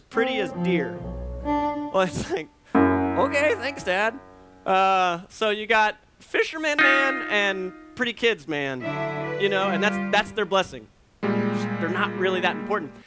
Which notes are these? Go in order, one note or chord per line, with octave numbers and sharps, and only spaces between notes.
C4
F3
B1
D4
F#2 E4
D#4 F4
D3 F#3 D4 E4 E5
B4
G3 F4 G4
A#2 G3 G#3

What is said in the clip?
pretty as deer. Well, it's like, okay, thanks, Dad. Uh, so you got fisherman man and pretty kids man, you know, and that's that's their blessing. Just they're not really that important.